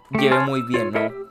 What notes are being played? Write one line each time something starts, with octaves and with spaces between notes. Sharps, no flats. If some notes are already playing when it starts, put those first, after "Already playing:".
A3 G4
C#5 G#5 A5 C6 F6
E6
F4 C#5
E4 A4 A#4 D#5 E5
G4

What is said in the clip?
llevé muy bien, ¿no?